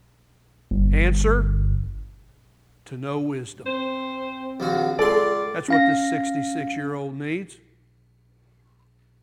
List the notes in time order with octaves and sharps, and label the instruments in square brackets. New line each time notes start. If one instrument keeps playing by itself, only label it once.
[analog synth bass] G1
[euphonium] C4 [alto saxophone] C5
[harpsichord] A#1 D#2 F#4
[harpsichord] C#2 C6 [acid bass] A4 [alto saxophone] D5
[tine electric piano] C#4 F5 A#6